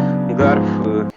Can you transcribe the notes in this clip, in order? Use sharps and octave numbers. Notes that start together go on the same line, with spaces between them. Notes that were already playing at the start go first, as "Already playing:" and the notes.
Already playing: C#3 F#3 B3 D4
G#2 F3 G#3 B3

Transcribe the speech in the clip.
ГАРФ.